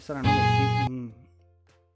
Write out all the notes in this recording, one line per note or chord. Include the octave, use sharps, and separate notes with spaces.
F#2 A#2 G#4